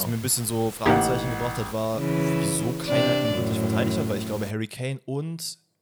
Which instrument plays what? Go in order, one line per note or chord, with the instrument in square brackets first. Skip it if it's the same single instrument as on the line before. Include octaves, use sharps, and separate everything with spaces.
[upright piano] A1 F#5 [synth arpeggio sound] A#3 D#4 G4
[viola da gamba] C#3 E3
C3 D4 D5
F#2 A2